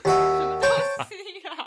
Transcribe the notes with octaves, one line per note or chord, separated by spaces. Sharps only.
D#2 F#4 E5
C5 C#5 G5 A5